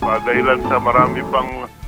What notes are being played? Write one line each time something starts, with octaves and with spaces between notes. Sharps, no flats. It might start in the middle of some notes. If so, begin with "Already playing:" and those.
C#2 G#5
B2 A3
G#1 A5
F#2 E3 A3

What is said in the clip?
ah, dahilan sa marami pang